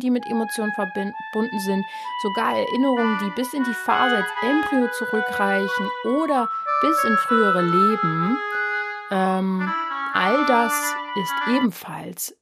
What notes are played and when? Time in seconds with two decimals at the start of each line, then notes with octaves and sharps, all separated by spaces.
0.19 G#5
1.12 A5
2.04 B5
2.97 D4
3.58 F#4
3.89 G#4 F#5
4.20 B5
4.28 A5
4.35 G#4 B5
4.51 G#5
4.81 B4
5.12 F#5
5.68 C#6
5.74 B5
6.05 C#6
6.36 E6
6.66 D5 E6
6.98 C#5
7.29 B4
7.58 A4
7.89 G#4
8.21 G#4
8.52 F#6
9.13 C#6
9.60 D4
9.67 E4 B5
9.90 C#4 C#6
10.13 D4 E6
10.36 E6
10.60 D6
10.82 B5
11.06 B5
11.29 C#4
11.40 D4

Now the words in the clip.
die mit Emotionen verbunden sind, sogar Erinnerungen, die bis in die Phase als Embryo zurückreichen oder bis in frühere Leben. Ähm, all das ist ebenfalls